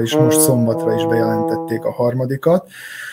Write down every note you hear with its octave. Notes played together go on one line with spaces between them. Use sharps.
D#3
E3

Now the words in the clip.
és most szombatra is bejelentették a harmadikat.